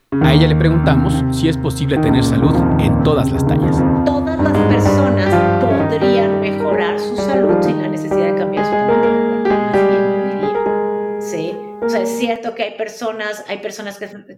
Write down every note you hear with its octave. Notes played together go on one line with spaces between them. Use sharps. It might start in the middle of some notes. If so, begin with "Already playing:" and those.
C#3
D#2 D#3
C3
C3
C3
D#3
C#2 C#3
A#2
C3
D#2 D#3
F2 F3
D#2 D#3
A#2
C3
C3
C#3
C3
C#2 C#3
D#2 D#3
F2 F3
F2 F3
G2 G3
G#2 G#3
G#2 G#3
G2 G3
G4
F3 F4
C#4
D#3 D#4
G3 G4
A#4
G#3 G#4
G3 G4
G3 G4
D#4
F3 F4
D#3 D#4
G3 G4
G#3 G#4
G#3 G#4
A#3 A#4
A#3 A#4
G4
G#3 G#4
G3 G4
G#4
A#4
G#3 G#4
A#3 A#4